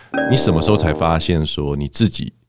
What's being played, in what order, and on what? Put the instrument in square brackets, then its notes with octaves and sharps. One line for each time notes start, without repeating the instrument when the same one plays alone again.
[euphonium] D#2 [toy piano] C#4 D5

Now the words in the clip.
你什么时候才发现说你自己